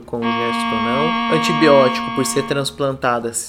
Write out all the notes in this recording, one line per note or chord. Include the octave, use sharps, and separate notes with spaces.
A#3 C#6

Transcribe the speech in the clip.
com o gesto ou não. Antibiótico, por ser transplantada,